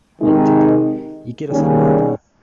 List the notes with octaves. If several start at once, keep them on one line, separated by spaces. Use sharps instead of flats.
C3 D#3 G#3 D#4
D#3 G3 A#3 C#4 G#4